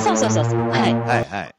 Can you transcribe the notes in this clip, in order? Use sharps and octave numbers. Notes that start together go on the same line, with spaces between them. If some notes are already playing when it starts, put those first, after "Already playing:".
Already playing: A2
A#2